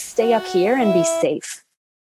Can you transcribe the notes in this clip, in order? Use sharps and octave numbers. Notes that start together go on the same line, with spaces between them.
F#4 F#5
E4 E5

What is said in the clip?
stay up here and be safe